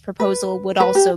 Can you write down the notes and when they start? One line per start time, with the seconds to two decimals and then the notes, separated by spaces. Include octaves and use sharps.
0.20 B4
0.80 B4
0.95 G4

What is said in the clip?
proposal would also